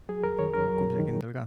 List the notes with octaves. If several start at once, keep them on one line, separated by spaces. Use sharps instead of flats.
F#3 G#4
F#2 A#4
D#3 C#5
F#2 A#4
F#3
F#2
D#3